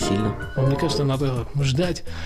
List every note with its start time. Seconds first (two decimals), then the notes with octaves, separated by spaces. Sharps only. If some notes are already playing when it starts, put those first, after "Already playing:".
0.01 G3 A#3 D#4 F4 A#4
0.25 G2
0.40 F#6
0.56 C#4 C5 C#5
0.70 D#2 B5
0.87 D3 F3 G#3 A3